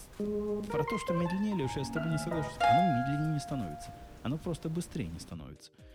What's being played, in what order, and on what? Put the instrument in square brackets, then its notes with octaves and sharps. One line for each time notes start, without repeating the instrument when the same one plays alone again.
[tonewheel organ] G#3
A#4
C6
C5
A5
[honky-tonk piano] A#5
[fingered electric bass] G#2 B2 [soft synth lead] G#5
[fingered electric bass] A#3 C#4
[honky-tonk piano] E5 F6 F7
[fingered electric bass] D#3 A3 A#3
[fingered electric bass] A1 D2 [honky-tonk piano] B4 D#5 A#5
[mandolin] F5 G#5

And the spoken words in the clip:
Про то, что медленнее, Леша, я с тобой не соглашусь. Оно медленнее не становится. Оно просто быстрее не становится.